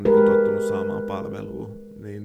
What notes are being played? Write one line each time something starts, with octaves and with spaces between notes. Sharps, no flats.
G#3 G4 A#4 B4